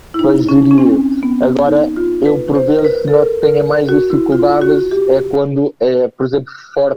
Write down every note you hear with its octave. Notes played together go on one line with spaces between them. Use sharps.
E4
D#4
C#4
C#4
C4
B3
D#4
F4
B4
C5
A#4
B4
A4
A#4
A#4
F#4
E4
F4
F#4
G4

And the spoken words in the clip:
para gerir. Agora, eu por vezes noto que tenho mais dificuldades é quando é, por exemplo, for